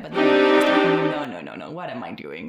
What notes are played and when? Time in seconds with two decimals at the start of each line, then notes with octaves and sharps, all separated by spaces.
0.13 C4 D4 D#4 G4